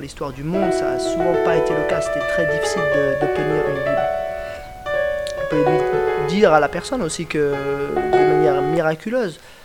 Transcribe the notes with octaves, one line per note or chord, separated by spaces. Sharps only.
E4
F#4
E4
F#4
A4
B4
D5
E5
D5
D5
D5
A4
G#4
D5
C#5
C#5
F#4
G#4
A4
C#5
D5
E5
F#5
D5
C#5
C#5
B4
F#4
G#4
A4
G#4
G#4
F#4
F#4
G#4